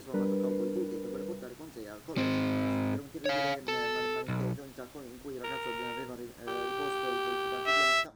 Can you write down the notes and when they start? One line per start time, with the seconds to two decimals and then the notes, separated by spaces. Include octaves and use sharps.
0.14 G3 D4 A#4 B4
2.17 G#2 C4
3.26 C#5 F5
3.68 A4
4.28 B1
5.44 A#4
6.47 G4
7.66 E5